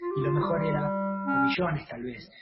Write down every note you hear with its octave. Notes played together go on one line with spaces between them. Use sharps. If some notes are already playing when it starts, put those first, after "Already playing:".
F4
G4
F4
G3
C#4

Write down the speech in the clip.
Y lo mejor era, o millones tal vez,